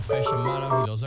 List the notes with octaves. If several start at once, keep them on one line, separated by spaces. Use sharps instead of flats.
A4 C#5 D#5 G#5
G4 G#4 A5 D6 E6
F4 F#4 C5
D4 G4 B4 E5 A#5 D6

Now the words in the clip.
festa maravilhosa.